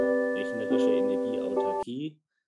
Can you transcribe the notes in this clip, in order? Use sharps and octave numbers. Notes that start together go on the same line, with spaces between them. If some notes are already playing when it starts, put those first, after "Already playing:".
Already playing: C4 G4 B4 D5
C4 G4 B4 D5
G4 D5 A5